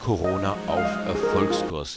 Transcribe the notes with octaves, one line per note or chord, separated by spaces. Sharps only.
F#2 F3 G#3 D#4 F#4 D#5
D#5
F5
D#5
G#4
A#4
G#4
F4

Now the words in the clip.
Corona auf Erfolgskurs.